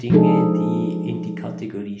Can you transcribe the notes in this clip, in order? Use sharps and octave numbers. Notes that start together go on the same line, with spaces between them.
F3 G#3 D4 D#4 G#4 A4